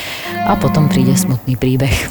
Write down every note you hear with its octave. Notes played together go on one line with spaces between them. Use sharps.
G#2 F#3 F4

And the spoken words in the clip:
A potom príde smutný príbeh.